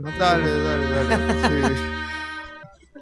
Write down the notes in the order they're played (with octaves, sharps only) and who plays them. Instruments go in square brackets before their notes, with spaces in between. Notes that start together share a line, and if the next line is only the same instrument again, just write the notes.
[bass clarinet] D#2 [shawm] D#4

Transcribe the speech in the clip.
No te Dale, preocupes. dale, dale. Sí.